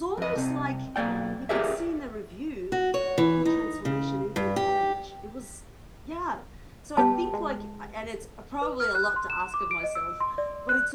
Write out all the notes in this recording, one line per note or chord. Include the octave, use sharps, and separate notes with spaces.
F2 D#5
C2 C3
B1 G2 A#3 D5 G5
F4 G4 G#4 A#4 D5 E5
F#4
C#5
E3
D#4
C#3
G2
G4
G3 B3 G4 A5
G#3
B4
F6
F#6
C6
E7
D6
D7
D#5
E6
C6
D5
F#6